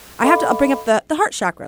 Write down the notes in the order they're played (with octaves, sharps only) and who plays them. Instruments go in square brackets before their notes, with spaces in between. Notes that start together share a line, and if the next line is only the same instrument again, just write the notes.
[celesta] A4 D#5 F5 B5 D6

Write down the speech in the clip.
I have to I'll bring up the, the heart chakra.